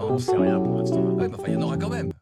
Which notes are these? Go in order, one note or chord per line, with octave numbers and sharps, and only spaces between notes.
A4
B2 G4
F#4 A4
F#3 C#4 E4
G4
B2
F#3 C#4 E4
F#2 F#4
G4
E3 A3 C#4
G4
F#2